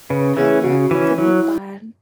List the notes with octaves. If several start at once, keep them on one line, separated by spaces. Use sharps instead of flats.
C#3 B4
E3 C#4 G#4
C#3 F#4
E3 C#4
F#3 E4